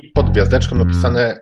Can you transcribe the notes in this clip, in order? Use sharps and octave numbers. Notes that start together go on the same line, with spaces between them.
F1
F2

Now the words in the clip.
pod gwiazdeczką napisane